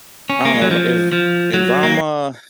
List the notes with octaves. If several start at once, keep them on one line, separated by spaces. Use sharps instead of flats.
C#4
A#3
G#3
F#3
F3
F3
F#3
A#3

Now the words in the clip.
I don't know if if I'm uh,